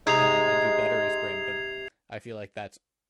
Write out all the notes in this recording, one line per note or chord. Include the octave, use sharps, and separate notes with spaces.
C3 G#3 D#4 G#6 C7 F7